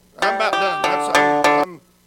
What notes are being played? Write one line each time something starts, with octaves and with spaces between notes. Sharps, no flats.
G3
G4
D3
D3
D3